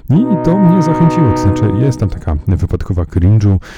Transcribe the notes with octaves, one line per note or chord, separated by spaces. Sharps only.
B2 D#4